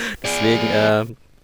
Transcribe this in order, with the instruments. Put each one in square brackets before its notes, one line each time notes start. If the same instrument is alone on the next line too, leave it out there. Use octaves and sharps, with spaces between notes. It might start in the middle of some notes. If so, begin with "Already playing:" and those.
[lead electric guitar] G#4 D5